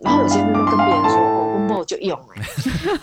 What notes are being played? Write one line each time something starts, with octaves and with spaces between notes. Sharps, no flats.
G2 E3 B3 D4 B5
F5
D6
C6
F5
C6
A2 E3 A3 A5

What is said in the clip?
然后我先生都跟别人说哦，我不就用哎，